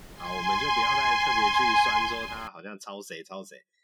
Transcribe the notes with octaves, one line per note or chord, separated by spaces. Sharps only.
G#5 C6